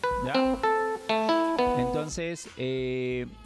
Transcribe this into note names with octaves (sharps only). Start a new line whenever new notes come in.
B4
C4
A4
A3
E4
B3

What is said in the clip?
¿Ya? Entonces, eh,